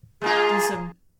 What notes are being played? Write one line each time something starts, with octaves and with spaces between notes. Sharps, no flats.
G#3 A#3 F4 G#4